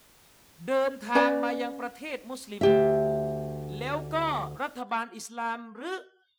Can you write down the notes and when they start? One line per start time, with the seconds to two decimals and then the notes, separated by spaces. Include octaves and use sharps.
1.15 C#4 B4 D5 G#5
2.61 D2 G4 E5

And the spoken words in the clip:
เดินทางมายังประเทศมุสลิมแล้วก็รัฐบาลอิสลามหรือ